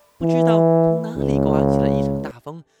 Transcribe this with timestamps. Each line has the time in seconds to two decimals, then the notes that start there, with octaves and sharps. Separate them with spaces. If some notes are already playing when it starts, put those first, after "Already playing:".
0.22 E3
1.17 C#2